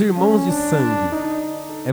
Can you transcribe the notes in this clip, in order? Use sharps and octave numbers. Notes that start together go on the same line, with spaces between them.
C#4
D4
D#4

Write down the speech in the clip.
irmãos de sangue, é